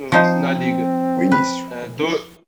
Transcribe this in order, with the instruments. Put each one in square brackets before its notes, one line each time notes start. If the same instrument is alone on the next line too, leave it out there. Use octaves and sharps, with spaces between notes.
[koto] F3 D#4 C5 [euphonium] C4
[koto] B4